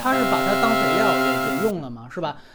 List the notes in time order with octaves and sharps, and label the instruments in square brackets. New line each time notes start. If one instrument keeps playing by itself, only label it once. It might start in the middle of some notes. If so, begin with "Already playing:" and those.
[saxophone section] C3 E5 F5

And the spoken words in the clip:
他是把它当肥料给给用了嘛，是吧？